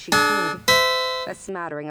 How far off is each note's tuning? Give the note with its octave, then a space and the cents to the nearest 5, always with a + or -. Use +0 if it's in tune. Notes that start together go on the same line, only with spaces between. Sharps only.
D4 +0 G#4 +45
C5 -35 E5 +0